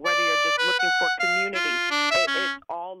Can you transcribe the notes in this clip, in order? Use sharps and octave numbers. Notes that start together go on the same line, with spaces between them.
D5
B4
F#5
F5
F4
D4
E5
C#4